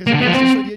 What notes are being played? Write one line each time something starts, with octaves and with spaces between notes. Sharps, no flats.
A#3
D3
B3
F3
C4